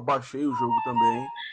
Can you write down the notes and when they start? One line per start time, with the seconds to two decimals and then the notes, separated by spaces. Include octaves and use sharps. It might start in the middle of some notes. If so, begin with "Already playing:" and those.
0.51 B5
0.58 A#5
0.69 A#5
0.77 A5
0.95 A#5
1.09 A5
1.15 G#5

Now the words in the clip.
Baixei o jogo também